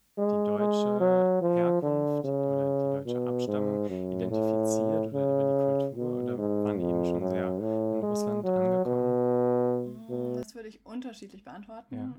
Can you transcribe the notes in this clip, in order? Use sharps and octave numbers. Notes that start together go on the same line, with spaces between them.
G#3
G#3
F#3
F3
D3
C#3
B2
G#2
F#2
A2
C#3
B2
G#2
F2
F#2
A2
G#3
F#3
B2
B2